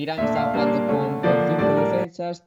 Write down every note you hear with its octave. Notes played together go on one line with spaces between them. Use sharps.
A#2 A3 D4 E5
F5
A#2 G3 A#3 D4
D3 A3 C#4
D3 F3 A#3 D4 D5
A2 G3 D4 D5
A#4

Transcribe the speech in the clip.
Irán estaba jugando con, con cinco defensas,